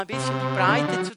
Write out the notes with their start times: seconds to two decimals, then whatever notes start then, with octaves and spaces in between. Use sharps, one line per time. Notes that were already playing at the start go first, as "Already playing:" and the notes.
0.12 C3
0.68 D3
0.88 F#3